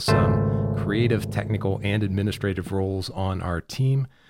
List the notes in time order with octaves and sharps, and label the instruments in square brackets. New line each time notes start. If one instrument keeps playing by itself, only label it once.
[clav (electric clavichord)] G#1 C#2 A3 C5 A5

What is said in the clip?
some creative, technical, and administrative roles on our team.